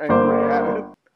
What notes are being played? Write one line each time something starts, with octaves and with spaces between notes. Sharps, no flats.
G1 A#3 C5 D6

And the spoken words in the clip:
angry at it.